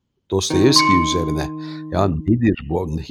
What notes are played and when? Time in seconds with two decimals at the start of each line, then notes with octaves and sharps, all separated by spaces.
0.50 D#3
0.76 C6 C#7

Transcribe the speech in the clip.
Dostoyevski üzerine. Ya nedir bu?